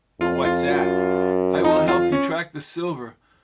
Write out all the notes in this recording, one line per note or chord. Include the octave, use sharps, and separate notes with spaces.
F2 F4
F4
F#2
F2 D#4
F4
C#4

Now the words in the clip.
Well, what's that? I will help you track the silver,